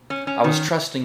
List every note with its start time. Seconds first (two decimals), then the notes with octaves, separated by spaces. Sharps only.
0.10 C#4
0.27 C#4
0.44 D#3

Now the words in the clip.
I was trusting